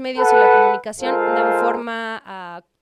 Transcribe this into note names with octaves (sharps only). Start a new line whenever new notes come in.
A4 B4 F#5
G#3 F4 A4 A#4 C5 F5